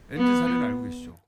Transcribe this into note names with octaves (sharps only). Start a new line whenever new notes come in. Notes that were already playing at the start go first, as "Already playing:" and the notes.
B3